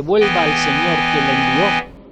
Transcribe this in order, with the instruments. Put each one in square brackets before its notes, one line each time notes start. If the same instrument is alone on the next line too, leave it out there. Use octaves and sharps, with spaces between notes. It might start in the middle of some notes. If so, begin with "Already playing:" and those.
[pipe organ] E3 B3 D#5 G5 G#5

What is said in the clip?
vuelva al Señor que la envió